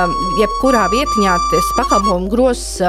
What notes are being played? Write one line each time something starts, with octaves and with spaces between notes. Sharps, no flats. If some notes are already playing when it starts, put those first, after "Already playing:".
Already playing: C#6
D6
D6
C#6
D6
C#6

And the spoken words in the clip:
jebkurā vietiņā, tas pakalpojumu grozs,